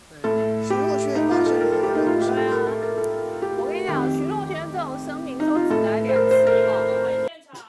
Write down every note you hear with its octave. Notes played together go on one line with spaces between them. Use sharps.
A2 A4
G4
D#4
F4
A4
A#4
A4
G4
D#4
A2 F4
G4
A4
A#4
A4
A#4
A4
G4
G4
F2 D#3 G4
D#4
F4
A2 A4
C5
A#4
C5
A#4